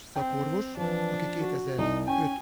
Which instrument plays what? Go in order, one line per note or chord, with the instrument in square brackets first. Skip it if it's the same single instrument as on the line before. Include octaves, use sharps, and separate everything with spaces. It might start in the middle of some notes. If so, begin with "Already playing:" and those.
[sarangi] C4 [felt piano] G5
[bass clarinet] E3 [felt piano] F3 [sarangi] D4
[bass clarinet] F#4
[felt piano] C2 [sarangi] D#4
[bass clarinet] C#4 [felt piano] G5 [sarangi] G#5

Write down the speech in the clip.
szakorvos, aki 2005